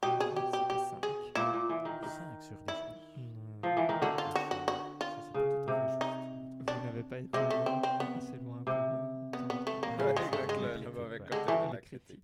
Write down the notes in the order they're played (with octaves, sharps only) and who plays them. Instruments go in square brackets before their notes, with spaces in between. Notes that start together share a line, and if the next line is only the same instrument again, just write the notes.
[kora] B2 [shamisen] G4
[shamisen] G#4
G4
G4
G4
G#4
[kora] A#2 [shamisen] E4
[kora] A#2
E3
D#3
D#3
[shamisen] E4
[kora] F3
E3
D#3
[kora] D3 [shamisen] F#4
[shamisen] F4
F#4
F#4
F#4
F4
[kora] C#3
C3
[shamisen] D#4
D4
[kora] C3 [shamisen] G#3
[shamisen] A3
C4
C4
B3
[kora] C3
[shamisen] B3
B3
A3
A#3
[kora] C#3 [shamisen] A3
[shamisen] G#3
A3
G#3
[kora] D3 [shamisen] G#3
[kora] E3 [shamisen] A3